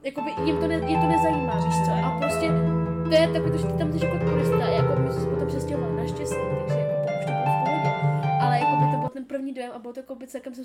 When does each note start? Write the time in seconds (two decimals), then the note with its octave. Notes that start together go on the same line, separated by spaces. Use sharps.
0.17 A3 A5
0.37 E2
0.56 A3
0.75 A3
0.82 G5
0.94 E3 A5
1.13 E3 A5
1.32 E3 A5
1.51 E3 A#5
1.71 A3 A5
1.90 A3
1.97 F5
2.10 A3
2.22 E5
2.29 E2
2.48 E3
2.67 E4
2.85 E3
3.05 E4
3.24 E2
3.43 C3
3.63 G3
3.82 G3
4.01 G3 C5
4.20 E2
4.27 A#4
4.39 E2
4.52 A4
4.59 E2
4.77 C3 A#4
4.96 C3
5.16 E2
5.35 D4
5.54 D4
5.74 E2
5.92 D4
6.12 E2
6.30 G3 C5
6.50 D3
6.69 D3 D5
6.89 G3
7.07 G3 F5
7.27 D3 G5
7.45 D3 A5
7.65 G3 F5
7.84 D3 F5
8.03 D3
8.23 D3 G5
8.42 D3
8.61 D4 A5
8.80 D3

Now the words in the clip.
Jakoby jim to, ne, je to nezajímá, víš co, a prostě to je takový to, že ty tam jsi jako turista, jako my jsme se potom přestěhovali, naštěstí, takže jako pokud to bylo v pohodě. Ale jako by to byl ten první dojem a bylo to jako by celkem jsem